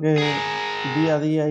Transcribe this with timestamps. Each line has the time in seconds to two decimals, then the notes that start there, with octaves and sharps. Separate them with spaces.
0.18 G#4 A#4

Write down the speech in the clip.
que día a día